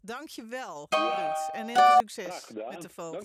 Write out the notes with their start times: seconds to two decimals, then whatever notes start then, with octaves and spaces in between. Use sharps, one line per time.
0.92 D#5 G5 C#6
1.75 D5 F#5